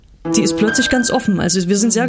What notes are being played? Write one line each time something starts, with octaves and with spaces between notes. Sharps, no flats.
E3
G6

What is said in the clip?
die ist plötzlich ganz offen. Also wir sind sehr mhm.